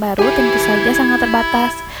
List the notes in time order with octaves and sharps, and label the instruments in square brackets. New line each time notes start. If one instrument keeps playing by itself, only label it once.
[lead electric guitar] E4 G#5 [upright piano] G4 [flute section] G#6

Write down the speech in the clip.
baru tentu saja sangat terbatas.